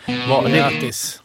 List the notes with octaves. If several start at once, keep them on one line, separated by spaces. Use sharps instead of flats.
B2 B3
B2 A#3
C#3
D#3